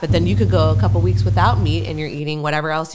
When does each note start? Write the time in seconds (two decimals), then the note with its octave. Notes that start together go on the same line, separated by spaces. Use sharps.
0.09 A#1 G2 A3 B3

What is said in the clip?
But then you could go a couple weeks without meat and you're eating whatever else